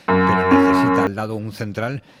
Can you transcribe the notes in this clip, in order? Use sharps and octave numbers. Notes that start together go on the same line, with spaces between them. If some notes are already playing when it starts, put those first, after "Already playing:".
F#2
C#4